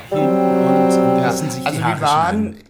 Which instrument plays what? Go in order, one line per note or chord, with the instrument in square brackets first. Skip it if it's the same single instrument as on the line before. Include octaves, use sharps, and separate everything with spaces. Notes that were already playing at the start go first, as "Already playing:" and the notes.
[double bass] F#3 C4 [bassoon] G3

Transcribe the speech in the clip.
hin und, und Ja, ließen sich also die Haare wir waren schneiden?